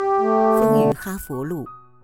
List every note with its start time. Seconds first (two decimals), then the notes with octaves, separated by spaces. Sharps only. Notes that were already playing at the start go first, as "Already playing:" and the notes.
Already playing: G4
0.19 A3
0.61 D3